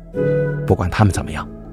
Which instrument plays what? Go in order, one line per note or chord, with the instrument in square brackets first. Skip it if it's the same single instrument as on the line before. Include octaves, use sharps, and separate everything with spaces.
[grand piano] D3 F#3 [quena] B4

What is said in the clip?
不管他们怎么样，